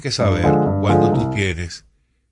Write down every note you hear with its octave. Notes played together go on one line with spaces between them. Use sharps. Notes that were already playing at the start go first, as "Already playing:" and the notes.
G2
D3 F3 G#3
G2
D3 F3 G#3
C2